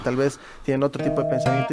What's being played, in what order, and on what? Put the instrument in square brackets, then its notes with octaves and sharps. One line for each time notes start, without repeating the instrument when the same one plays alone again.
[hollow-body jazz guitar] D#3 [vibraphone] D#5 E5
[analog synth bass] C3 [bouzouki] A#3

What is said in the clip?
tal vez tienen otro tipo de pensamiento